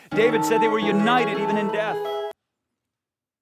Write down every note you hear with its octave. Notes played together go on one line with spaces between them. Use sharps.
D#3 C#4
A3
A3
C#4
E3 G#4
C#4
G#4
A3
D#4
B4
G#4
E5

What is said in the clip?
David said they were united even in death.